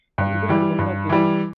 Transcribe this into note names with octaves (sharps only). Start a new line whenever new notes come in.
G2
E3 G3
G2
E3 G3